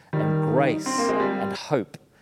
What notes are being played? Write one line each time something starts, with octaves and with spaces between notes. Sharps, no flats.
D#3 G3
C4
A#3
G#3
G3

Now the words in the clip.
and grace and hope